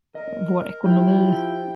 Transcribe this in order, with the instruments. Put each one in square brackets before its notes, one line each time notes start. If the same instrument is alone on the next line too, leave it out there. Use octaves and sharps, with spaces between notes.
[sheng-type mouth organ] A#4 [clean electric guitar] D#5
[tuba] F3 [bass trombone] E4 [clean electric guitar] G4 C5 [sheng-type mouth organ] G5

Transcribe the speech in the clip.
vår ekonomi,